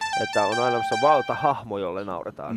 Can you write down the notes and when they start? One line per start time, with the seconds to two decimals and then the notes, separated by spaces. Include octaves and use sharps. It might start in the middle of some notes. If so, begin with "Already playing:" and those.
0.01 A5
0.13 G5
0.33 A5
0.52 G5
0.92 G5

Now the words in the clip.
että on olemassa valtahahmo, jolle nauretaan.